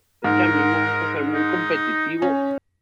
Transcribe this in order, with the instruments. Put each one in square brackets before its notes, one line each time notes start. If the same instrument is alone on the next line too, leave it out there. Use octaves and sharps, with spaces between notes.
[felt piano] G#2 [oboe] A#4
[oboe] D#4
[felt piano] C#4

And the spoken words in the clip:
es que a mí me gusta ser muy competitivo,